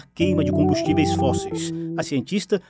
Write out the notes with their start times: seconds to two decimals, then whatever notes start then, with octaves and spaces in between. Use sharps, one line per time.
0.20 F#2 D3 F#3 D4
0.53 E4
0.63 F#4
0.73 E4
0.86 F#2 E3 G4
1.19 G4
1.51 E3 A4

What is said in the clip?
queima de combustíveis fósseis. A cientista,